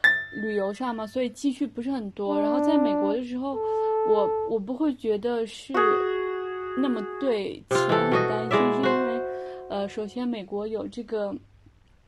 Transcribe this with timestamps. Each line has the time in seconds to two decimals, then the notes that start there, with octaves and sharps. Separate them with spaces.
0.04 A6
2.29 D4
3.55 A4
5.74 F#4 G#4
7.71 C3 F4
7.89 E3 A4
8.12 B2 F#4 D#5
8.51 G#3 E4 D5 E5
8.83 F#4 C5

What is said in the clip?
旅游上嘛，所以积蓄不是很多。然后在美国的时候，我我不会觉得是那么对钱很担心，是因为呃，首先美国有这个。